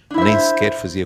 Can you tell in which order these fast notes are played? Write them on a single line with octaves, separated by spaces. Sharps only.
D4 E4 E5 C5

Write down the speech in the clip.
nem sequer fazia